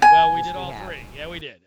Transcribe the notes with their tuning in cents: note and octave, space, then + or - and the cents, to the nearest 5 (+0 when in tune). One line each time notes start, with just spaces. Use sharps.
G#5 +10